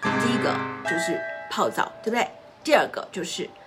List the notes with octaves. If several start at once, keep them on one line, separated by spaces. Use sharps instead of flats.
G#2 C3 G#3 A5 D6 G#6
E5 G#5 G6 A#6 B6